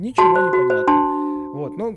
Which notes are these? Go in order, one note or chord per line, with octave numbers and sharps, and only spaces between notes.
F#4 A5 C6
C5
F#4
C5
D4 A5 C6